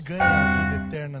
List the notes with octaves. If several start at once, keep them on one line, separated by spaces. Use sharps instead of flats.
E2 G2 C3 F#4 C5 F5 G5